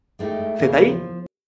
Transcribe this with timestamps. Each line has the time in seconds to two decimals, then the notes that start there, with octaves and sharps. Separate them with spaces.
0.19 G#3 A3 B3 D#4 G4
0.59 E2 C#3 A#3
0.87 F3